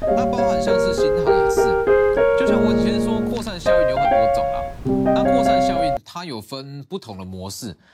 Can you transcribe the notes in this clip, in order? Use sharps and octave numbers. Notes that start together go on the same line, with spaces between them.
D#5
A#2 G3 C#5 F5
C#5 F5
A#4 C#5
G#4 C5
G4 A#4
G4 A#4
G#4 C5
A#4 C#5
A#2 G#3
C5 D#5
F5
G5
C#5 F5
C3 G3
D#5 G5
C#5 F5
C#5 F5
C#5 F5